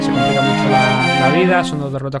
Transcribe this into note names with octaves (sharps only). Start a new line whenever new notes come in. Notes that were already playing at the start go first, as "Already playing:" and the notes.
Already playing: D#3 G#3 C#4
F5
D#3 G#3 D#4
G5
F3 C4 F4 G5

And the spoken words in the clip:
se complica mucho la, vida, son dos derrotas